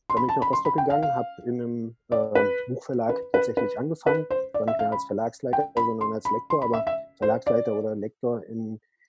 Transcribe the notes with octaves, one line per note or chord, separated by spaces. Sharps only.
C6
B5
A5
B5
C6
B5
G5
F5
F5
D5
B4
B4
B4
B4
B4
C5
D5
E5
F5
B5
G5
B5
C6
B5
C6
B5
E5
E5
C5
D5